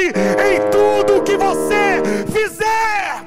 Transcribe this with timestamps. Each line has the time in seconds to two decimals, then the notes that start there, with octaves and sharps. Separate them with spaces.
0.14 G#2
1.15 D#2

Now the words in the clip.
em tudo que você você fizer,